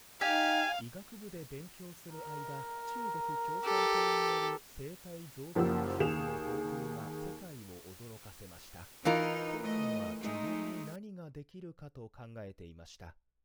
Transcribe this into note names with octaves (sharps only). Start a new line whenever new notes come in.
D#4 G4 F5 G#5
A#4
G4 A4
F#1 F3 A#3 G4 F#5 E6
D#2 G#4 E7 F7
E3 D#4 F4 A#4
A3 D#5
G#3 A3 D#4